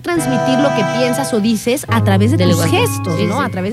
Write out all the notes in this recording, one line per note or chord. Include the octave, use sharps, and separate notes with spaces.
D3 B3 E4 G5
G#2
C#4
D#7
C5
C#7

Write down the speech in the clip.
transmitir lo que piensas o dices a través de tus lenguaje. gestos, Sí, ¿no? sí. A través